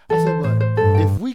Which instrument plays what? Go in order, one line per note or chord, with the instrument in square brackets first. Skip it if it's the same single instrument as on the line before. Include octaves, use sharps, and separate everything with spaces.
[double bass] E3 [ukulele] A4
[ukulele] C5
[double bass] A2 [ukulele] C5
[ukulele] C5
[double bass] G2 [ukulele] A4
[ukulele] G5